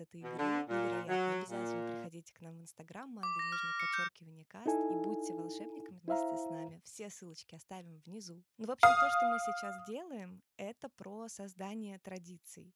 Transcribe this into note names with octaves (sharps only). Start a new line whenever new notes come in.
B2
D3
A#2
F#3
A#2
D6
A#6
F6
C#7
G6
D#4 E4 A4 G#5
E4 C5 E5 F5 A#5
F5 D#6